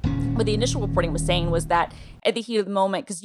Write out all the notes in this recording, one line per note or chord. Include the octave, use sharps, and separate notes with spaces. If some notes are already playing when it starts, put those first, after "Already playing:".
D#1 A#2 C#4